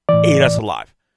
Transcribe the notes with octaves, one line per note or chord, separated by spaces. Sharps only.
A2 E3 D5